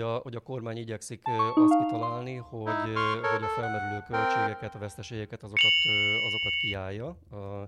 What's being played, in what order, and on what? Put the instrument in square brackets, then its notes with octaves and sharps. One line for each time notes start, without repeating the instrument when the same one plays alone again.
[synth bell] A5
C#6
D#4
F5
C6
[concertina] D#4 E4
C6 C#6 F6
A4 A#4 C#5
A4
F#5
C4 A#4 G5
[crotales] C#7 F7 F#7